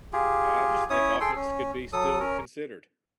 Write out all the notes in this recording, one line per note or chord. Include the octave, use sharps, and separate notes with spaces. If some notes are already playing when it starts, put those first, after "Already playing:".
F4 G4 G#4
C#4 E4 C#5 D#6
G#4 A4 G5 C6
C#4
F#3 A4 D#6
C#4 A#4